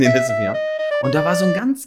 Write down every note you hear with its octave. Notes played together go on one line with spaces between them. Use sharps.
E5
E5
D#5
D#5
D5
C#5
D5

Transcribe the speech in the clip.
den letzten vier Jahren. Und da war so ein ganz,